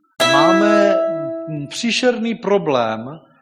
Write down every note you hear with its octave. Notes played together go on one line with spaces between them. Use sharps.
E4 E5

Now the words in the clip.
Máme příšerný problém